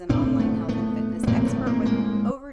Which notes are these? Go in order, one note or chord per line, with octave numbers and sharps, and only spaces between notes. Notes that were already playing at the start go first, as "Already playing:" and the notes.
A2 C4 D4
A3 B3
A3 B3
B3
A2 A#3 C4
A3 B3
A#3 C4
G#3 A#3